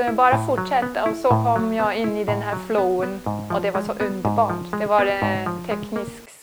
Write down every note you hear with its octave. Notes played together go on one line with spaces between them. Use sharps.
E4
A2
F#3
B3
E4
A2
F#3
B3
E4
A2
F#3
B3
B3
G#2
F3
G#3
B3
G#2
F3
G#3
B3
G#2
F3
G#3
A#3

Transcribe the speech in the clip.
jag bara fortsatte och så kom jag in i den här flowen och det var så underbart. Det var eh, tekniskt